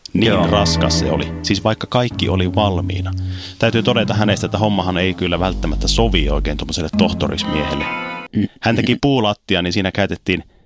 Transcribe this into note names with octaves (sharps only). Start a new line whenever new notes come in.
E2 D4
F#2 C#4
G2 F3
E1 A2
D#3
F2
G1
F2 G#3
C4 D#4 B5
F3 B3 A4 B4 F5 C#7 D#7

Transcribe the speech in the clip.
Niin Joo. Raskas se oli. Siis vaikka kaikki oli valmiina. Täytyy todeta hänestä, että hommahan ei kyllä välttämättä sovi oikein tuommoiselle tohtorismiehelle. Hän teki puulattia, niin siinä käytettiin